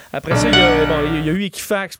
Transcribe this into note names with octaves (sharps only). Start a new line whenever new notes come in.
B1 D4
F#5